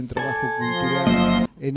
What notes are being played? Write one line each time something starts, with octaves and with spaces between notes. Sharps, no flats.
A4 D5 G#5
F3 C6 A#6
G1 F#3 A#3 D#5 E5